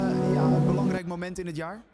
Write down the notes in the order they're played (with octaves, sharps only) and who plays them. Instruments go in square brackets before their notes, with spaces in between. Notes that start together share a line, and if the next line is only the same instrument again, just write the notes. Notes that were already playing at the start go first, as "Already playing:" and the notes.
Already playing: [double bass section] D3 F#3 B3